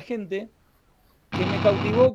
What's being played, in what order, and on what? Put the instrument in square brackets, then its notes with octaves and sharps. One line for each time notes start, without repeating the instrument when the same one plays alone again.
[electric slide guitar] G2 B2 E3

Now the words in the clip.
gente que me cautivó